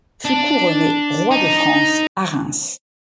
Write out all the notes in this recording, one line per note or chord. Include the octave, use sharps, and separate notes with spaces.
D4
D#4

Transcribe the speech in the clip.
fut couronné roi de France à Reims,